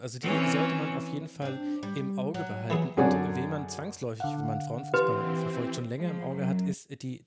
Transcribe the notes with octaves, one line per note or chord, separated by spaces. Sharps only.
E3 C4 C#4
C4 D4
G3
F#3
E3 B3 G#4
F#2 D3 G#4 C#5 D5
D3 F5 F#5
E3 C4 G4 B4 C6
F3 G#3
F#2 F#3